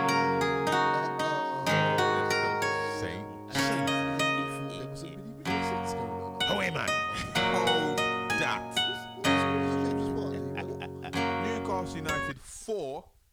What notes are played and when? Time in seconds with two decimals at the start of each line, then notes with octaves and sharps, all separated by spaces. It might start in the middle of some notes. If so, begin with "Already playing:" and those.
Already playing: C#3 F#3 A#3 C#5
0.08 A#4
0.41 G#4
0.67 D#4
0.72 F#4
1.19 D#4
1.66 G#2 D#3 G#3 D#4
1.98 F#4
2.30 A#4
2.62 C#5
3.55 C#3 A#3 C#5
3.87 D#5
4.19 D#5
5.45 F#2 F#3 A#3
6.40 F#5
6.87 D#5
7.35 A#2 F#3 A#3 F#5
7.67 F#5
7.98 D#5
8.30 G#5
8.76 F#5
9.24 F#2 C#3 F#3 D#5
11.13 F#2 F#3 A#3
12.09 C#5